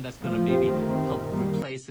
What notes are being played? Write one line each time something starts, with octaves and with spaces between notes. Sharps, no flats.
F3 A3
C4 G4 C5
D#3 A3
C4 G4 C5
A#2 D#3
G3 A#3